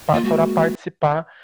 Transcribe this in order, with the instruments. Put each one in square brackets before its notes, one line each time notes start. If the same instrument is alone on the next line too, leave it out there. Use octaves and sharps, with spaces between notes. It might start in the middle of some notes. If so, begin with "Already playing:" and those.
[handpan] A#3 [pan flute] F4
[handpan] G#3 [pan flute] F#4